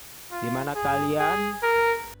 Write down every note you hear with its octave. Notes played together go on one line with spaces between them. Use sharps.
F4
G#4
G#4
A#4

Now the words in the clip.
di mana kalian